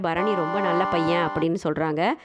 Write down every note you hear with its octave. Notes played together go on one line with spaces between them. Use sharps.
G3 D4 D5 C6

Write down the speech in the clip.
பரணி ரொம்ப நல்ல பையன் அப்படின்னு சொல்கிறாங்க